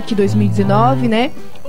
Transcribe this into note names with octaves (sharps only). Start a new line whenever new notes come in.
A2
C3